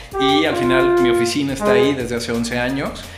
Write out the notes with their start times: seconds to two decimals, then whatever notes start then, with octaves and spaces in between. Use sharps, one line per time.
0.15 G4
0.51 F4
1.60 G#3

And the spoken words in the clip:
Y al final mi oficina está ahí desde hace 11 años.